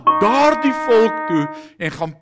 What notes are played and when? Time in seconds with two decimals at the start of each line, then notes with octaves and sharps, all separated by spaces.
0.07 D#4 C#6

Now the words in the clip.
daardie volk toe en gaan